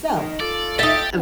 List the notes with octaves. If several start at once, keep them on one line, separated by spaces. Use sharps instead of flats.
D#3
F4 A4 D5
D#4 G4 E5 A6